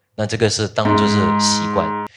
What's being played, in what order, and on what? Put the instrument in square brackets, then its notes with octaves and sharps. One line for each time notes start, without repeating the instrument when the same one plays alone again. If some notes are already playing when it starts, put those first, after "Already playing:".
[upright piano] G#2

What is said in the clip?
那这个是当做是习惯。